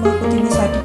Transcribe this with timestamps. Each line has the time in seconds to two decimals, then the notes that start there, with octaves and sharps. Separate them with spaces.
0.05 G#4
0.24 A#3
0.51 D5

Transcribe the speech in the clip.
mengikuti misa di